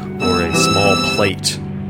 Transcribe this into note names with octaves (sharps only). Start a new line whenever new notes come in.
E2 E6
C3 E3 E6
E2